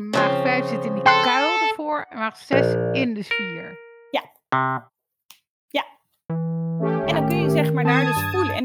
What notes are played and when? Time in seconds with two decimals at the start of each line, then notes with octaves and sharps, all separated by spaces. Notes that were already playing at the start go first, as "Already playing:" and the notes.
0.13 C#3 F3 C4
1.06 A4 G5 C6 F#6
2.53 A#1
3.31 A#4
4.52 C3
6.30 E3
6.79 A3 C#4 G4
7.03 D1 D#3
7.85 C4 A5 D#6 G#6
8.16 G2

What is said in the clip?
maag 5 zit in die kuil ervoor en maag 6 in de spier. Ja. ja. En dan kun je zeg maar daar dus voelen. En